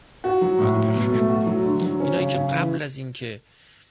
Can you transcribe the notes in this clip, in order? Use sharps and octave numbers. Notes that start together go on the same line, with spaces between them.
F#4
F#3
A2
F#3
B2
A3
F#4
F#3
D3
F#3
C#4
C#3
C#3
E3